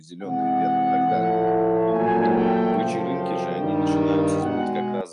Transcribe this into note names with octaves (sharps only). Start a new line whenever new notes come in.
C3 E3 G#3 F#5
A2 F3 A3
A#2 F#3 A3 G#5
G5
F#2 C#3 F3 A3 G5
G2 D#3 G3
B2 G#3 F#5